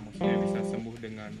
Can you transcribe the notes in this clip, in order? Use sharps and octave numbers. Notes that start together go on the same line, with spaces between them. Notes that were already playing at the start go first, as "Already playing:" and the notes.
F3 G3